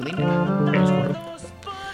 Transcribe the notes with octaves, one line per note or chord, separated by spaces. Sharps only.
D3 F3
G3
D3
F#3